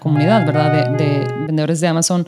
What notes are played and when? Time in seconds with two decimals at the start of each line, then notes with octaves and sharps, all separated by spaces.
0.04 C#3
0.15 B2 F5 G#5
0.54 D#5 F#5
0.93 G#4